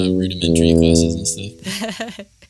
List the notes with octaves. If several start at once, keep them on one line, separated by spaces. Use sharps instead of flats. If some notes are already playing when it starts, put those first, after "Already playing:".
Already playing: F#2
E2